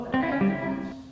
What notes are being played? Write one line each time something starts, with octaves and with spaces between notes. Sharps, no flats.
C4
E4
C#4
G3
E4